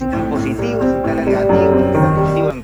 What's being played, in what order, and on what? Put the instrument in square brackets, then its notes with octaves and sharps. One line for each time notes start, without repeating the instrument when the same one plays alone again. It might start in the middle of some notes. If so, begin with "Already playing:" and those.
Already playing: [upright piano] C4
A2
A2
G3
C4
A2
G3
F#2
C4
D#3
G3